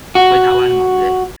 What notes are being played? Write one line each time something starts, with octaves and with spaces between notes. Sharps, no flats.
F#4